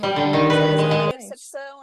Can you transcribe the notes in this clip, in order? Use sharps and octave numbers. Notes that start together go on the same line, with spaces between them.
G3
D3
D#3
B4
G#3
G#3